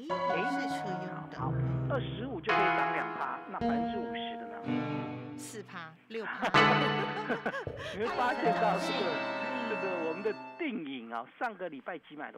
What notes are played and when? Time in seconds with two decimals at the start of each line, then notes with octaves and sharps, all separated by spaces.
0.10 F3 C#5 B5
0.29 F#5
0.50 C#4
0.71 D#3
0.85 D#3 F#3
1.37 C#2 C3 D#3 E3
2.49 E3 F4 F#4 G#4
3.61 A#3
4.63 G2 B2 D3
6.54 D3 G#3 E4 A4 B4 F#5
8.04 G#3 C#4 D#4 G#4 B4 G#5 A5
8.44 F3 F5
8.81 C3 C4 E4 D#5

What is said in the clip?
也是车用的。好，二十五就可以涨两趴，那百分之五十的呢？四趴六趴你会发现到这个这个我们的电影啊，上个礼拜几买的？